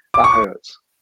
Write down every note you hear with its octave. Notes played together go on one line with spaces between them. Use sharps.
D6
C#6